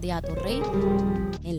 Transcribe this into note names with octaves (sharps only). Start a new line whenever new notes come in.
C#5
C5
C3 A#4
G#4
G3 G4
F3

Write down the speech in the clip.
de Atorrey en